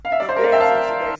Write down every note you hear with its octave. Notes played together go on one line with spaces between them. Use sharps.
F5
E5
D5
C5
A#4
D5 F5
E5 G5
F5 A5